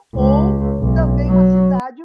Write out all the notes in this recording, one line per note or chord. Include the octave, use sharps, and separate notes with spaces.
C#2
B1
F#3